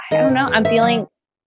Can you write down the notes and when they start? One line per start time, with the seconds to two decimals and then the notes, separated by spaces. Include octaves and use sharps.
0.11 D#3 D#5
0.29 C3
0.47 E2
0.65 D#3 E5
0.82 F#3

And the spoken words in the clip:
I don't know. I'm feeling.